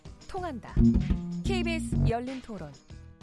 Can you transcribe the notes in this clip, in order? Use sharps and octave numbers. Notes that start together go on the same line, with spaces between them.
A#2 A#3
D3 F#3
F3
A#1
F#1